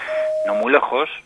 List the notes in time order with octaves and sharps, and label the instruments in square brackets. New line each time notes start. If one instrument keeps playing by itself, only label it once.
[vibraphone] D#5